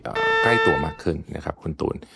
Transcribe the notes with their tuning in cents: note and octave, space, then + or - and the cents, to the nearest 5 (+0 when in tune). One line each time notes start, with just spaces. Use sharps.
A4 +30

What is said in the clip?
ใกล้ตัวมากขึ้นนะครับคุณตูน